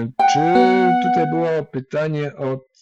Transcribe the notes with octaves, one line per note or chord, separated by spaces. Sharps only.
F#5 G5
B3